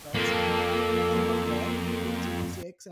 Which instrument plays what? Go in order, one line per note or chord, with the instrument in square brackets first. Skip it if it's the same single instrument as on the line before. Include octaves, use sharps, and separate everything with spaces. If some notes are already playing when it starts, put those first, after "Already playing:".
[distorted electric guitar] F2 [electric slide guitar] A#3 [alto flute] A4